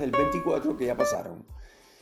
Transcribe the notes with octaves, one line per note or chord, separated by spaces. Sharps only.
C#5
D5